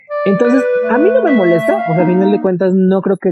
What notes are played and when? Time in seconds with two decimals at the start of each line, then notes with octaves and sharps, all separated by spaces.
0.10 D5
0.45 B4
0.81 A3
1.27 E5
1.78 F5
2.00 A#3 D#4